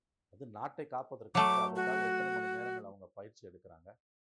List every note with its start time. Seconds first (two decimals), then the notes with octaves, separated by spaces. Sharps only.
1.35 F#3 A3 D6
1.76 F#4